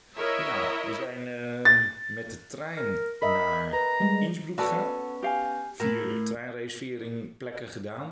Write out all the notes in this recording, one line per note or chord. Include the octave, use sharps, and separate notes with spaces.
E4 A#4 C#5 D#5 E5
A6
A#4
A#4 D#5 E5 B5
B4 A#5
G3 G#3
B3 C#4 F#4 A4 D5
G4 F5 G#5
A2 A#4